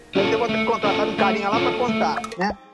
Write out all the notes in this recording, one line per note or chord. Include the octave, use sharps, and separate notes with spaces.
C#4 F4 A4
A3
C#4 F4 A4
A3
C#4 F4 A4
A3